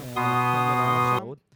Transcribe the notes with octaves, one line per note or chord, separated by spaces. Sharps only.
B2 B3 C6 D#6